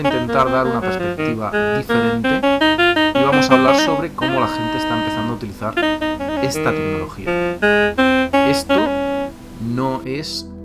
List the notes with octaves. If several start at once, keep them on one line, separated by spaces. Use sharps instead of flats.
C#4
D#4
A#3
C4
A#3
F#3
F3
D#3
G#3
A#3
C4
C#4
D#4
F4
D#4
C#4
C4
C4
C#4
D#4
C#4
D#4
F4
D#4
F4
D#4
D#4
C#4
D#4
C#4
D#3
F3
G#3
C4
C#4
C#4
D#4
C#4